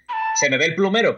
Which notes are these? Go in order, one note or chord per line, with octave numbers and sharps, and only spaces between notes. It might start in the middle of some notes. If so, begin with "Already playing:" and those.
B5
A5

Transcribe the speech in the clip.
¿Se me ve el plumero?